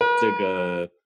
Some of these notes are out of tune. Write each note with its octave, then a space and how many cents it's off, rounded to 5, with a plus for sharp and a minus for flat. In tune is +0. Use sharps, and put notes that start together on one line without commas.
B4 -45